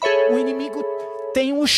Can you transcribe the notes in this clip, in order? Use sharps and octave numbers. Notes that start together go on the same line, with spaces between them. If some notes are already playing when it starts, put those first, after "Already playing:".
G#4 A4 C#5 E5 B5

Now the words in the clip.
O inimigo tem